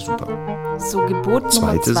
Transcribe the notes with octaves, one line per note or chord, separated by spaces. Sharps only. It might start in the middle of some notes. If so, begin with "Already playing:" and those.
Already playing: G2
A#3 A#4
D#3 A3 A4
G#3 G#4
C2 A#4
A#4
A#4
B2
A#4
A#4
F2
A#4
A#4
A#4